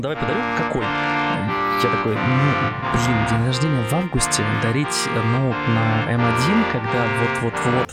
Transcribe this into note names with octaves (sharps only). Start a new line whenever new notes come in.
A#2 A#3 D4
D3 A#3 D4 F4 C5
A#2 G3 D4 G4
G2 D3 F3 C4 G4
D2 C3 F3 A#3 F4
F3 C4 A#4
D3 F3 A#3 F4
F3 A#3 G4 A#4
D3 A#3 F4 C5
F2 F3 A#3 D4 G4
C3 A#3 G4
F2 D3 G3 A#3 D4